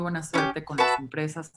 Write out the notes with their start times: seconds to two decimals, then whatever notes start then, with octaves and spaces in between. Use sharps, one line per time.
0.34 C#4 E4
0.38 G4
0.78 F#4 B4 E5 A5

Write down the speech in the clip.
buena suerte con las empresas